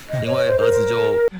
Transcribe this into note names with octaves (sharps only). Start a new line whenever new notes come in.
D#5
C#5
C#5
C5
A#4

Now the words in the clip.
因为儿子就